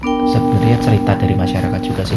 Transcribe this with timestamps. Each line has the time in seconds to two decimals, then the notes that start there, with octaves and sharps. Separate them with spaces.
0.03 B3 D4 A#4 G5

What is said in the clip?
sebenarnya cerita dari masyarakat juga sih.